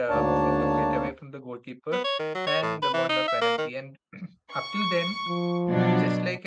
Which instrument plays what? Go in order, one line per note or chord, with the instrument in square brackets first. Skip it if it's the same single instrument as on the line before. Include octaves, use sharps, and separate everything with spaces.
[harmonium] D2 G#2 A#3 D4 C#5 A5
[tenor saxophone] B3
C#5
D#3
F#3
C#5
A2
B4
E3
D#4
E5
A#3
D#3
[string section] C#6
[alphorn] F3
[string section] B2 F#3 D4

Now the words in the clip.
um, he took it away from the goalkeeper and won the penalty. And up till then, just like